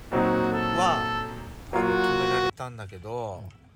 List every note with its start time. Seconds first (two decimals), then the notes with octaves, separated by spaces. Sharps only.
0.12 A#2 F#3 C4 D#4 F#4
0.52 A4
1.73 F#3 A#3 F4 F#4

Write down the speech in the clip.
はあの止められたんだけど、